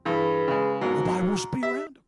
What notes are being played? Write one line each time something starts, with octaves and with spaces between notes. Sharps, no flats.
G2 E3 G#4 B4 B5
C#3 G#3
F2 G#2 F#3 B3 A#4 A#5
A#5
G4 E5